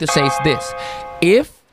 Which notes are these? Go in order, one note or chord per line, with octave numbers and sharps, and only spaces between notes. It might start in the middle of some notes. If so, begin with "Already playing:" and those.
C5 F5 G#5 C#6 D#6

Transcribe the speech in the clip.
to say is this. If